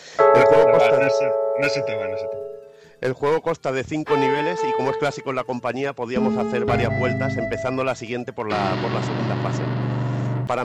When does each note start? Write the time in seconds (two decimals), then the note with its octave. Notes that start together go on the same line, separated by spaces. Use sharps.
0.19 G#4 A4 C#5 E5
4.06 A4
4.58 A4
6.16 A3 G#4
6.68 G#1 G#2 C3 F5
6.88 E5
8.51 B2 D3 G3 C4 D#4 F#4